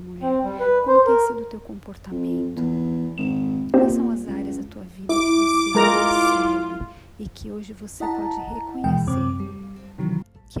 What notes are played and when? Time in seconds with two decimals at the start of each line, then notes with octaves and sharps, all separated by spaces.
0.22 C4
0.44 G3
0.60 B4
0.88 C5
1.06 A#4
2.11 F2
2.56 E2
3.18 G#1 E7
3.74 A#2 C4 G4 C5
4.26 C#2
5.09 E4 D6
5.75 G#3 F4 A#4 A#5
8.00 E4 D#5 F#5 A5 A#5
8.84 D#2 B2 E3 G#3 G5
9.07 F#2 C3 C4 D6
9.40 G3
9.98 C3 D#3 E3 F#3